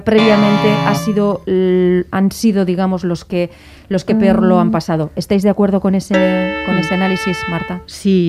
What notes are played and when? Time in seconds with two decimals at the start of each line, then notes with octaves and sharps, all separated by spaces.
0.18 C#3 E3 D5 C6
4.09 A3
6.14 D#4 A4 C#5 B6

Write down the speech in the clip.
previamente, ha sido, han sido, digamos, los que los que peor lo han pasado. ¿Estáis de acuerdo con ese, con mm. ese análisis, Marta? Sí,